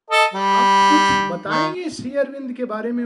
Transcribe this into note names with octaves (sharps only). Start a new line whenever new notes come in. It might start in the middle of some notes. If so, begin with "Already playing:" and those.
A4 D#5
G3
D#3